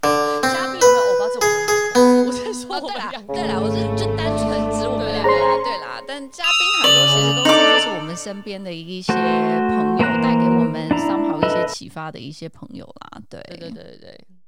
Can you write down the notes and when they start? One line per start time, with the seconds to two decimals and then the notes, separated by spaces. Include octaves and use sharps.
0.04 D3
0.43 C4
0.82 B4
1.41 G#4
1.68 G#4
1.95 B3
3.29 G#1 C#3 A3
4.25 D4 E5
5.24 C#4 G#4 C5 C#5 A#5 C6 C#6
6.44 D#6 E6 F7
6.84 C#3 D5 F#7
7.45 D4 D#4 A4 D5 D6
9.09 A3 F#4 C5
9.99 E3 A#3 C5 A#5 F#6
10.91 D4 E4 A#5
11.43 A4 B4 D#5 E5 B5